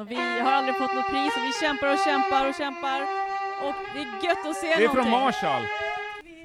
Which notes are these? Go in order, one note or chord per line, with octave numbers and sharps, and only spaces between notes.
F4
G4
A#4
G#4
G4
F4
F4
G4
G4
G#4
G4
F4
G4
G#4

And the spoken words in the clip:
och vi har aldrig fått något pris och vi kämpar och kämpar och kämpar och det är gött att se Det är någonting. från Marshall.